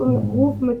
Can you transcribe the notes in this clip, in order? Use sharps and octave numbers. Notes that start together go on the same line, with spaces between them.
A#2
A2
G#2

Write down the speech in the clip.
und rufen mit